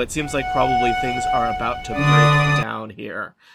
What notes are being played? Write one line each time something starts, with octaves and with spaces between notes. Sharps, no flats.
F#5
D3 D5 D#6